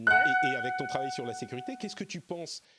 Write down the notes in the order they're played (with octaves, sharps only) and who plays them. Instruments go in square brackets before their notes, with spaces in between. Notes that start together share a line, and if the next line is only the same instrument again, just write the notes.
[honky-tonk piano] F#5 F#6